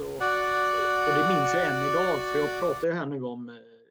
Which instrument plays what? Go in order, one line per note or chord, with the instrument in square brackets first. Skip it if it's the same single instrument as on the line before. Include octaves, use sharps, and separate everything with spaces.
[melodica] F#4 D5 F#5